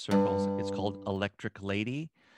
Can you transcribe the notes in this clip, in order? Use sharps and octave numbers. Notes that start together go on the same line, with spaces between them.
G2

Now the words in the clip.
circles. It's called Electric Lady,